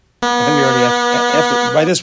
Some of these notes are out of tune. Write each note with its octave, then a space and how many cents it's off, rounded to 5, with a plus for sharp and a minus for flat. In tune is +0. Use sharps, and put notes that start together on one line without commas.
B3 -35